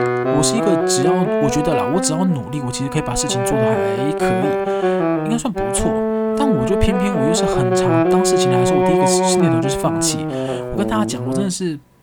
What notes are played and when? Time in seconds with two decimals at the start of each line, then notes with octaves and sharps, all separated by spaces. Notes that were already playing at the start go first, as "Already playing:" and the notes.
Already playing: B2
0.25 C3
0.58 E3
0.80 F#3
1.04 F#3
1.26 A3
1.49 B3
1.71 B3
1.94 C4
2.29 B3
3.29 G3
3.52 A3
3.74 G3
3.97 G3
4.20 F#3
4.43 G3
4.66 G3
4.82 F#3
5.00 E3
5.16 D#3
5.55 G3
5.78 A3
6.69 A3
6.87 A3
6.92 B3
7.14 A3
7.37 G3
7.54 F#3
7.71 F#3
7.88 E3
8.05 F#3
9.40 E3
9.63 G3
9.85 E3
10.08 D#3
10.30 C3
10.48 C3
10.53 B2
10.76 A2
10.93 A2
11.10 B2
11.26 C3